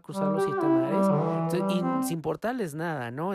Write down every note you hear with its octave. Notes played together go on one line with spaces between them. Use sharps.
G3
G4
G4
E4
G3
D3
E3
G3
C4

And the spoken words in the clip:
cruzar los siete mares, y sin importarles nada, ¿no?